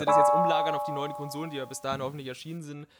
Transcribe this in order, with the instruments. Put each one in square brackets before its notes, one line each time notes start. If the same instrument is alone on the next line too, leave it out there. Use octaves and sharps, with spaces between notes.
[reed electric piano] D5 G#5 B5 C#6 E6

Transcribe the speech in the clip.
sie das jetzt umlagern auf die neuen Konsolen, die ja bis dahin hoffentlich erschienen sind,